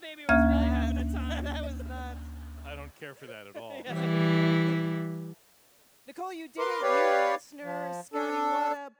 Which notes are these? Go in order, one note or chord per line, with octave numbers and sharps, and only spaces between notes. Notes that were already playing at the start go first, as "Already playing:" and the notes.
D2 A#3 C#4 E5 F6 G#6
E3 G3 E4
A#4 B4 C6 D6
G4 B4 C#5 D5 F5
F3
D4 A4